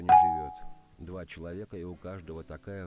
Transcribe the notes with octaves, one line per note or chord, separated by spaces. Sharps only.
F#5 G#5